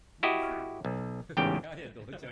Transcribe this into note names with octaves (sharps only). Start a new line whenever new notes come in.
E4 F#4 G4 D#5
B1
A1 E2 G#2 C#3 G4 G5